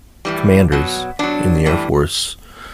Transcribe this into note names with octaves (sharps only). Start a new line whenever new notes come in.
A2 E3 G3
B2 F#3
B2 F#3 D4
A2 E3 G3